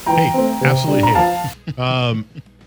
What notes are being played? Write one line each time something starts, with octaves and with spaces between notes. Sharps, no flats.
E3 G5 A#5
A3 C4
C3
G3 D4
A#5
F3 F5 A5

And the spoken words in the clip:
Hate, absolutely hate it. Um,